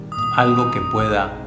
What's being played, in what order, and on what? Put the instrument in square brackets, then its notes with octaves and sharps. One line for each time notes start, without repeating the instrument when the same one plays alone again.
[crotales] D#6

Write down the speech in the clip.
algo que pueda